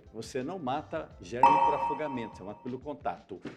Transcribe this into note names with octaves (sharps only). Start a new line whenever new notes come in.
A#5 C#6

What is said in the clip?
Porque você não mata germe por afogamento, você mata pelo contato.